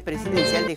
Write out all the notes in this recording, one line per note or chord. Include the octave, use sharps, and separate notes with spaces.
A3
G3
A3 C5